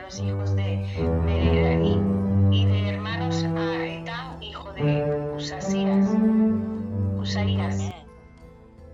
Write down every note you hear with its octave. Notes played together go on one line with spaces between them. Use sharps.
G2
E2
E2
G2
G2
E3
D3
G3
A3
G2
G2
G2